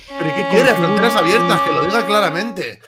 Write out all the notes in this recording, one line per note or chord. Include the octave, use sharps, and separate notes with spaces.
C#4
D6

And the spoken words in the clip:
¿Pero ¿y qué quiere? Fronteras abiertas, que lo diga claramente.